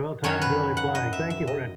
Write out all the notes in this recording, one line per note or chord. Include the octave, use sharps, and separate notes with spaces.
F#2 D#3 F#3 C#5
B4
F#5
D#5
E5
E5
D#5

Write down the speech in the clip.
Well, time's really flying. Thank you. Brent.